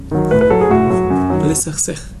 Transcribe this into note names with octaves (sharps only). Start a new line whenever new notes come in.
D#3 F#3
A2 B4
B4
F#3 A4
G#4
A2 F#4
F#3
F#2
D#3 F#3